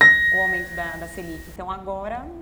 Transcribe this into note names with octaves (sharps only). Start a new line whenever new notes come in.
A#6